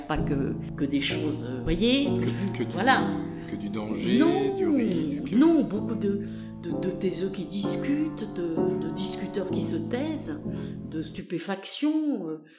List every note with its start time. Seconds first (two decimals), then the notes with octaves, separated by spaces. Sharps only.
0.16 E2 C#3 E3 A3
1.10 A#2 F#3 A#3 D#4
2.03 A#2 F#3 A#3
2.96 G2 E3 G3 B3
3.90 E3 G#3 B3 D4 F4
4.83 F2 D3 F3 A#3 D#4
5.76 A2 E3 A3
6.70 D3 G3 C4 E4
7.63 D3 G3 C4 F4
8.56 G2 D3 F#3 A3
9.50 A2 E3 G#3 B3 D4
10.43 E2 B2 G#3 C#4 F4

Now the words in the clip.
pas que, que des choses, vous voyez, que, que, du, voilà. que du danger, du risque. Non, beaucoup de, de, de taiseux qui discutent, de, de discuteurs qui se taisent, de stupéfaction, euh,